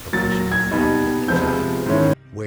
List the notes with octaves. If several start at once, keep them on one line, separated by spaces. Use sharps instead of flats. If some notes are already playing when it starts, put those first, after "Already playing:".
A#2 F#3 A#3 A6
A#6
G#6
B2 G3 B3 D#4
C3 F3 G#3 B3 G6
G#2 D#3 G#3 C#4 E4